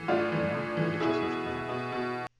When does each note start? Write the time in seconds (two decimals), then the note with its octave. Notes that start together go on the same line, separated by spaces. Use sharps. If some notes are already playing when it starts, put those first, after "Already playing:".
Already playing: E3
0.08 A2 D4 F4
0.32 E3
0.54 A2
0.77 E3
1.00 B2 E4 G#4
1.23 B2
1.46 B2
1.69 B2
1.92 B2